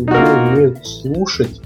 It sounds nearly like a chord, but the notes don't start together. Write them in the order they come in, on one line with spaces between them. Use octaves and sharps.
D#4 F#4 A#4 A#3 F4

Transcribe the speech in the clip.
не умеют слушать